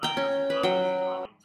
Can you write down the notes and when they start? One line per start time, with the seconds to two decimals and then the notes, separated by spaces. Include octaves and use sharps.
0.03 G5 A#5
0.17 C#4
0.50 B4
0.63 F#3 G5